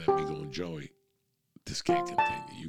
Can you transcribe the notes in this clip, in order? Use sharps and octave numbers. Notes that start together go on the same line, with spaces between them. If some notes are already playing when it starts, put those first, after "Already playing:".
G4
F4
A5